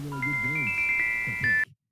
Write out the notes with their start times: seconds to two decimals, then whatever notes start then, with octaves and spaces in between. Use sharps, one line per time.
0.12 B5 F6
0.22 C7
0.33 C7
0.44 C7
0.55 D7
0.67 E7
0.78 D7
0.89 C7
1.00 B6
1.44 A6